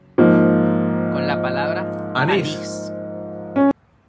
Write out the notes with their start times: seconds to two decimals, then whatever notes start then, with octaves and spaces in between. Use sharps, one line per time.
0.18 G#2 F3 A#3
3.56 C#4